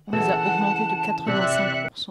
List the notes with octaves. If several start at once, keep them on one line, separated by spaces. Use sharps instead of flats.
C#3 E3 A4 F#5 A5 E7
C3 C4 D5 E5 F#6 C#7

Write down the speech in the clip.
On les a augmentés de 85